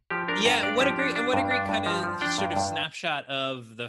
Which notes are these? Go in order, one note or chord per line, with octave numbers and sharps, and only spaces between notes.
F3 G4
D4 A#4
G2 A#4
D4 D5
F3 G4
D4
D4
G2
D4
G2
F3
F3
D4 G5
G2
G2